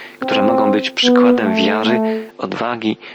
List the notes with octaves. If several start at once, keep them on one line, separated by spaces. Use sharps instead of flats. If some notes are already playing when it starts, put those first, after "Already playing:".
C4
B3
A3
A3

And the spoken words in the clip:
które mogą być przykładem wiary, odwagi,